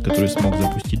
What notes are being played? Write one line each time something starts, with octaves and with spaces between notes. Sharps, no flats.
D4
D#4
D4
D#4
G4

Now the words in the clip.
который смог запустить